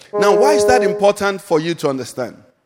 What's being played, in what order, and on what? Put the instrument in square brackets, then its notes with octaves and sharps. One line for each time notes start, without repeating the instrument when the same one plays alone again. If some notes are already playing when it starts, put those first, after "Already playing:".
[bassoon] G#3